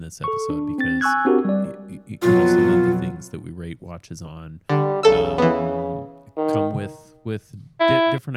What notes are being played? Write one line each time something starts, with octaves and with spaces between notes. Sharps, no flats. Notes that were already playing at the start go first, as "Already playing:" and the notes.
A4 C#6
D4
C4 A6
G#5 C#6 E6 F#6 G#6
C4 D4 F#4 G4 A#4
G3 D5
F2 B2 F#3 F4
D3 G3
B1 C#3 A4 E6
E3 B3
D#3
E4